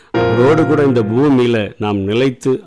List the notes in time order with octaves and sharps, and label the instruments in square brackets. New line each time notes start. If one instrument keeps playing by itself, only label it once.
[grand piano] A#2 F3 C4 F4 A#4